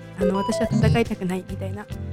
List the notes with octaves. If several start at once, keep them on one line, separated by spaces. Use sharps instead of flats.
G#4 C5
B5
E5
C#3 G#3 A#3
F2 C3 D#3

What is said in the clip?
あの私は戦いたくないみたいな